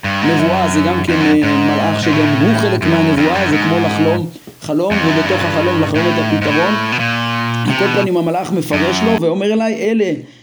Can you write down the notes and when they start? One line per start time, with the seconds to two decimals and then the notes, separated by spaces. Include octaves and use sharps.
0.04 G2
0.22 G#2
0.39 F#2
1.09 F2
1.20 F#2
1.43 G#2
2.03 G#2
2.13 A2
2.82 F#2
3.17 F2
3.35 F#2
3.52 G#2
4.91 F2
5.08 F#2
5.25 G2
5.95 A2
6.30 G#2
6.41 G#2
6.47 A2
6.92 B2
6.99 A#2
7.69 C3
7.86 B2
8.73 F#2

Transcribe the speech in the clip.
נבואה זה גם כן מלאך שגם הוא חלק מהנבואה, זה כמו לחלום חלום ובתוך החלום לחלום את הפתרון. על כל פנים המלאך מפרש לו ואומר אליי אלה